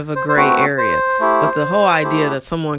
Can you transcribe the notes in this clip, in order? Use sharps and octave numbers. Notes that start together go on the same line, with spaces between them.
C5
C5
A3 C4 F#4 B4
C5
A3 E4 G4
A3 E4 G4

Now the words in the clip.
of a gray area. But the whole idea that someone